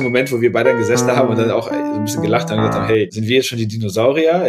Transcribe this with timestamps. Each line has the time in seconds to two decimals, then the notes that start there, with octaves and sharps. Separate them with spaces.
0.01 C#7
0.65 A#4
0.95 B2
1.71 D4
2.17 E3
2.58 A1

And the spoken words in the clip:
ein Moment, wo wir beide dann gesessen haben und dann auch so ein bisschen gelacht haben und gesagt haben, hey, sind wir jetzt schon die Dinosaurier?